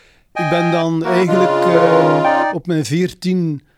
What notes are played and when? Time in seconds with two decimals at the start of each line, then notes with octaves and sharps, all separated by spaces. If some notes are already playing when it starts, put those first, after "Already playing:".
0.36 D#5 G5 G#5
1.04 A#3 E4 F#4 A#4
1.28 C#3 D4 F4 D#5
1.75 D#3 C#4 A#4 B4
2.25 D#4 D5 G5